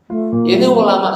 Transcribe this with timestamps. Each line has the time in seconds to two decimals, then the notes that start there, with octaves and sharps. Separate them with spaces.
0.10 A3 F4
0.32 A#2 A#3
0.54 F#3 A3
0.77 A#3 C4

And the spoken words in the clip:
Ini ulama